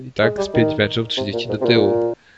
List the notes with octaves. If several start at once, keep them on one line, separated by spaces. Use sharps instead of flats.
G#3
G3
D#3
C3
A#2
G#2
C3
A#2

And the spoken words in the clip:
I tak z 5 meczów 30 do tyłu.